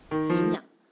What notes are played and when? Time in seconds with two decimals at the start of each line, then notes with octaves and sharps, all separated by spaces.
0.11 D#3
0.30 F3